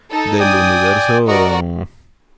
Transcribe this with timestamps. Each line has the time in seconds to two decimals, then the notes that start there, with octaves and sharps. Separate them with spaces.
0.11 D#4 A4
0.40 D5 G5 G#5 D#6
1.28 F#4 A#4 D5 D#5 A#5 C#6